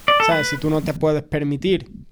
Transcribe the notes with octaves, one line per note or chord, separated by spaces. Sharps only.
D5
A4
B4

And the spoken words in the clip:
¿Sabes? Si tú no te puedes permitir